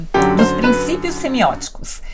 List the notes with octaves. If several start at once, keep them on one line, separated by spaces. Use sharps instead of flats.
F#2 D3 F#3 G4
C5
B4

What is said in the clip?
dos princípios semióticos.